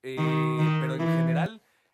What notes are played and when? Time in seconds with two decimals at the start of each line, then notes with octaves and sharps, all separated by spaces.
0.18 D#3
0.59 D#3
0.99 E3